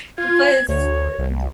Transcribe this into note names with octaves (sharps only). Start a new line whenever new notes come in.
F4 G#6
D2 C#5
C2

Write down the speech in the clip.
pues